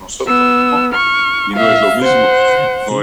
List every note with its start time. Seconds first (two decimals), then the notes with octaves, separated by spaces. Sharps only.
0.26 B3 E6
0.93 C#6 F6
1.53 E5 F5
2.02 C5 F#5